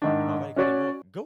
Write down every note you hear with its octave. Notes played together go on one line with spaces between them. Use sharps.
G#2 D#3 D4
C#4 F#4 C#5 D5